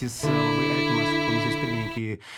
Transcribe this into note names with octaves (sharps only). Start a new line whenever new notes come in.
D3 E4